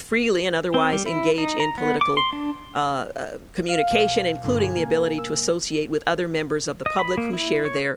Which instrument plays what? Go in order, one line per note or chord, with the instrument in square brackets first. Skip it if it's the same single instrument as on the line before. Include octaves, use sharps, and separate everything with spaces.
[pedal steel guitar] C4
G3
E4
D#4
A#5
B3
D6
C6
D4
[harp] F5
B1
G1
G#5
A#3
E6
[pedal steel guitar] D#5
B5
A#3
E4
C#5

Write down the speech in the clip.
freely and otherwise engage in political uh, uh, communication, including the ability to associate with other members of the public who share their